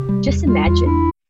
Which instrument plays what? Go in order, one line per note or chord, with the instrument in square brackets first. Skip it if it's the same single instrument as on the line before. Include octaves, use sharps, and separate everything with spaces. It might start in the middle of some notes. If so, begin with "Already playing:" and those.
Already playing: [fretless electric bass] C3 [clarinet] G4
[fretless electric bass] G3
E2
[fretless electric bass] G3 [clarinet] F4
[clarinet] E4
[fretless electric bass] E2 [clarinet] F4
[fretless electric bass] D4 [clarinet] E4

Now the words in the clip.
just imagine